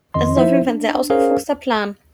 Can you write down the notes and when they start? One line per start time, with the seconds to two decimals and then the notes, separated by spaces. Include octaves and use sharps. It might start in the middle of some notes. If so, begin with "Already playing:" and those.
0.14 F2 D#3 D#5 C6
0.36 F3 D#4 E4 C5 E5
0.68 D4
1.10 C#4 G#4 A#4 C5 F5